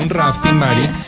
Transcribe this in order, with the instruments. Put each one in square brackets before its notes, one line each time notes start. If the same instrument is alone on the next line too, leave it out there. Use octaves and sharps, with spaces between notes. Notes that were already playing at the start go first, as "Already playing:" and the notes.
Already playing: [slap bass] D#3 F#3 A#3
[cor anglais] D4
[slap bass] D#3 F#3 A#3 [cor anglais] D#4
[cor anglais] D#4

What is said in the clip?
un rafting, Mari,